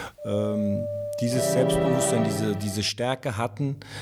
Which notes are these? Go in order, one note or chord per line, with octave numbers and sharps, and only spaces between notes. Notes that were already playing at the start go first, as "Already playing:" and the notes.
D5
C#3 E3 G3 G4 E5